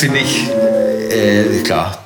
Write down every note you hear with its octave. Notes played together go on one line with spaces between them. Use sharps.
C#3
C3
D#4
C3
A#2
C#5
A2
C5
A4
F#4
D#4
F#4
A#2 F4